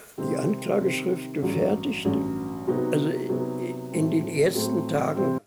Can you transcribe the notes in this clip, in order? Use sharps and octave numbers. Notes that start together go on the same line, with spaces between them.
C3 D#3 G3 C4 D#4
C3 D#3 G3 C4 D#4
A1 G2 F#3
A1 G2 F#3
C3 F#3 B3 D#4 F#4
C3 F#3 B3 D#4 F#4
A2 F#3 A3 C4
A2 F#3 A3 C4
C3 E3 G3 C4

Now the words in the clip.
die Anklageschrift gefertigt. Also in den ersten Tagen,